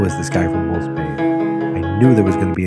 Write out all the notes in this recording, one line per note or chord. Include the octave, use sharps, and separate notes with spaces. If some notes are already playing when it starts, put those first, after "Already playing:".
Already playing: C#3 E3 G#3
C#4
E3
G#3
C#3
C#4
E3
G#3
C#3
C#4
E3
G#3